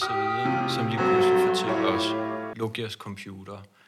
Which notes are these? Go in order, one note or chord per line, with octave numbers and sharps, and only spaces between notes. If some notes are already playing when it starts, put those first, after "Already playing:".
G4 D#6 F6
A2 C3 F4
G2 F#3 C4 A4
A2 F4 G4 C#5